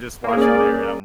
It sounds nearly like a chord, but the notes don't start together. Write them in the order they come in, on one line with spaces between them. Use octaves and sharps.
A#3 A#4 G#4 C#4 D5